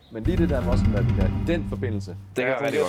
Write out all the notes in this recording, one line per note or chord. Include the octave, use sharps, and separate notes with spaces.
A2
F2
E2
F2
G2
A2
B2
G2
G2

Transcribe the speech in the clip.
Men lige det der muscle mapping der, i den forbindelse, Det kan Ja, det er